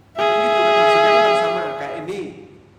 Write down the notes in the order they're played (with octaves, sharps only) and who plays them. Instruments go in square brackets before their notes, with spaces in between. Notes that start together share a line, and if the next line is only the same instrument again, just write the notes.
[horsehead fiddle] G#4 E5